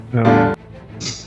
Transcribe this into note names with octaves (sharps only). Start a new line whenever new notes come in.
E2 D3 G3 D4 F4